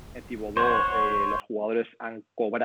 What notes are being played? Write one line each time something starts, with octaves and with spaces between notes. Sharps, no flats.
C5 C#5 F#5